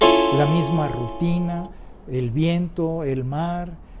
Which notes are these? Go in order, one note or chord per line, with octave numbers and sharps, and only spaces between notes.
C#4 E4 F4 A4